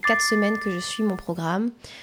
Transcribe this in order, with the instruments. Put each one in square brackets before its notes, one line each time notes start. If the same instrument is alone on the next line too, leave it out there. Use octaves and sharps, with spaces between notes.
[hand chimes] D6 A6 C7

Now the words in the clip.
4 semaines que je suis mon programme.